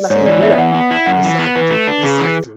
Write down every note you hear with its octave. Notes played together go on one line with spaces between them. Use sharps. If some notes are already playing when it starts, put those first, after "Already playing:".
Already playing: D5
G#2 C#5
E3 D5
B3 E5
E3 F#5
B3
E4
F#2 F#5
E3
B3
E3 B4
A3
D4
C#3 G#4
E3